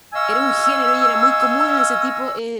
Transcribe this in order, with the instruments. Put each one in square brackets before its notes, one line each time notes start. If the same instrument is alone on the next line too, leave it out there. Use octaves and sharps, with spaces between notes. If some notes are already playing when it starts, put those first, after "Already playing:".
[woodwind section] D#5 F5 G#5 C#6 E6